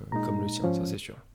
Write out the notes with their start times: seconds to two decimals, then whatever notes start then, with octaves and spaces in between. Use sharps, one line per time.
0.12 A#2 G#3 D#4 A#5
0.63 G#2 F3 C#4